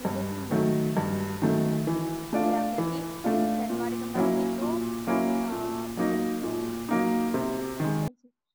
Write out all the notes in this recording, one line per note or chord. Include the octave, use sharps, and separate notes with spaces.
G2
D#3 F#3 A3
G2
D#3 F#3 A3
E3
A3 D4 F4
E3
A3 D4 F4
A#2
F#3 A#3 C#4 E4
A#2
F#3 A#3 C#4 E4
A#2
F#3 A#3 D#4
A#2
F#3 A#3 D#4
C3
D#3 G#3